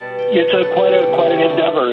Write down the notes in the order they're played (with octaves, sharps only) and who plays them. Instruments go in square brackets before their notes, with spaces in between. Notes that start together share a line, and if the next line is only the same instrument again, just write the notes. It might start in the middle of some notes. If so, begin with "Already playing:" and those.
Already playing: [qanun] B2 G3 B3 A5
G5
F#5
D3 F#3 B3 B4
A4
G4
F#4
G4
C#3 E3 G3 B3
G4
F#4
E4
D4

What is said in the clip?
it's a quite a quite an endeavor.